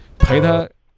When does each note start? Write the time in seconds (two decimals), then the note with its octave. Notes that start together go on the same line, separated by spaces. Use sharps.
0.20 C#5
0.28 G#2 B4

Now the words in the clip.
陪他。